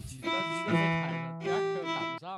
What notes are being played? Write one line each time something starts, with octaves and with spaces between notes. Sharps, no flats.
E4
E3
G4
E4